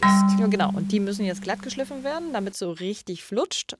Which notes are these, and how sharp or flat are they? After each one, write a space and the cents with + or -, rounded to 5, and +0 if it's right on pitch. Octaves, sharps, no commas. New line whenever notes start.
G3 +0 C6 -25 E6 +0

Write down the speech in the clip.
ist. Ja, genau. Und die müssen jetzt glatt geschliffen werden, damit so richtig flutscht.